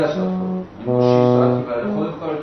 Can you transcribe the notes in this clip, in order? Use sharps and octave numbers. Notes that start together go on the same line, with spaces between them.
F#3
B2
G#3